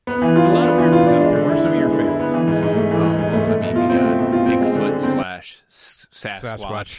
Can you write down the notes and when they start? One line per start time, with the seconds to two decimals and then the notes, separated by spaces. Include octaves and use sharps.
0.07 B3
0.22 E3
0.36 F4
0.50 D4
0.64 B3
0.78 E3
0.93 F4
1.07 D4
1.20 G#3
1.35 D3
1.49 E4
1.63 B3
1.77 G#3
1.92 D3
2.05 E4
2.20 B3
2.34 E3
2.48 G#2
2.62 G#2
2.76 A3
2.91 E3
3.05 G#2
3.19 G#2
3.33 A3
3.47 A3
3.61 B2
3.76 F4
3.90 C4
4.04 A3
4.19 B2
4.33 F4
4.46 C4
4.61 G#3
4.75 D3
4.88 D3
5.03 C4